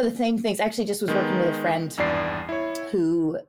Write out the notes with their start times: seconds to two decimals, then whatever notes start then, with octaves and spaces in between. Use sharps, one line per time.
1.08 D#3 G#3 B3 D#4
1.97 G#1 E2 G2 D5 C7
2.49 E4 C#5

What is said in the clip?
of the same things actually just was working with a friend who